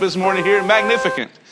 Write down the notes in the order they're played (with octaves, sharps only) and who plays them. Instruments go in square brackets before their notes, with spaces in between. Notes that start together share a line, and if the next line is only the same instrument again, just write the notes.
[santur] G4 G5 A5 [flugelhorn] C5
[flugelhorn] C5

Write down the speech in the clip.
this morning here, magnificent,